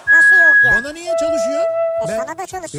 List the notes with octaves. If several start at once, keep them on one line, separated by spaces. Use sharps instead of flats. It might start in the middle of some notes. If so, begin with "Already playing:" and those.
G#6
E5